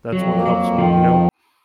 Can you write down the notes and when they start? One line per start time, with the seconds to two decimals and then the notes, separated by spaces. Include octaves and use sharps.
0.12 F2 F#3
0.34 A#3
0.46 F#3
0.56 F2
0.78 D#3 F3
1.00 F2